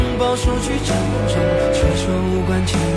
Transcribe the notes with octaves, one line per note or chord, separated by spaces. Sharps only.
G4 A#4
G#4
D4
G#4
F4 C5
D5
C5
D4 D5
C5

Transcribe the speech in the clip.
抱，说句珍重，却说无关紧